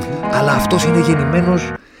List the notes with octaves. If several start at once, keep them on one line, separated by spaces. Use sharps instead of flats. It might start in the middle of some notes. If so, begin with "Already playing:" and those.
Already playing: E3 B3
G#3
G#2
A#3
E2
B2